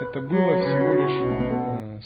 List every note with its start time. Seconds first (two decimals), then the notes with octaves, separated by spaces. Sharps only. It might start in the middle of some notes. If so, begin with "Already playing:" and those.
Already playing: B4
0.32 F#3
0.61 C#3 B4
0.71 B4
0.81 F#4
0.91 F#4
1.05 E4
1.20 B2 C#4
1.30 A3
1.40 B3
1.50 A4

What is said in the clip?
Это было всего лишь э,